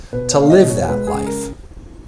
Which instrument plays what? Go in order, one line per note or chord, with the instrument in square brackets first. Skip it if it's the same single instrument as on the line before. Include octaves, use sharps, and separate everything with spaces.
[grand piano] B2 B4
C#5
A#3 F5
D#5
B2
C#5
G#3 B4
G#4
C#3
A#4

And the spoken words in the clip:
to live that life.